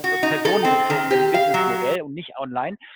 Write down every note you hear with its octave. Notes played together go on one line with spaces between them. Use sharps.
F#4
D#4
A4
C4
D#3
G4
F5
F#3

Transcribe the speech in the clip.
personenbezogenem Businessmodell und nicht online,